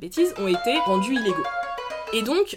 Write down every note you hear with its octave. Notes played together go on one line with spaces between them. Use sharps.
D#5
A4
F5
B4
G#5
C#5
F5
C#5
B4
D#5
A4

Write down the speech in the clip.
bêtises, ont été rendus illégaux. Et donc,